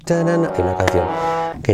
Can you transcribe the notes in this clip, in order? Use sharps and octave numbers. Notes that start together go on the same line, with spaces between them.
G2
F#2
F#2
E3